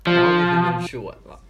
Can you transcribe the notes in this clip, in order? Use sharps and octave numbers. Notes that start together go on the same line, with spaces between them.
F3